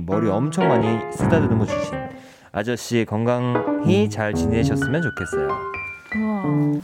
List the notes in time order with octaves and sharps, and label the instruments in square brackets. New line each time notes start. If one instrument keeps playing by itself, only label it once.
[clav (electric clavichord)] E3
A3 C#4 E4 F#4 A#4 B4
F4 G#4
C2 F#2 A2
D4 C#5 D5
C4
[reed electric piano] C#6
D#4 G#4 B4 F5
D4
G#2
[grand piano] E2
C#3
F#6
F6
G4
C6
D7
B6
D3